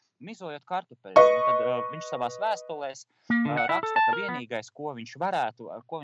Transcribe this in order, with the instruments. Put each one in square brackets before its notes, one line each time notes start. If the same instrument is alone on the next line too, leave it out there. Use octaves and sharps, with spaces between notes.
[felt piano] B4 D#5 C#6
[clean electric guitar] A#3
D3
F#5
E4
A4
A5
A#4
B3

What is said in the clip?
mizojot kartupeļus. Un tad uh, viņš savā vēstulēs uh, raksta, ka vienīgais, ko viņš varētu, ar ko